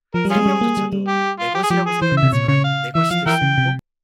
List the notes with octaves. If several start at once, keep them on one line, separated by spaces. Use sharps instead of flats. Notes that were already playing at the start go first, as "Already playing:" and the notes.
F3 A#4
G3
C#4 F4 G#4
G#3
G3
A#3
G3
G3
G4
F4
G4
G#4
F3 G4
G#4
E3 C5
C#3
E5
C3
A#2 C#5
C#3 C#5
F5
E3 E5
F3 F5
E3 A#4 E5 G5
C#3
C3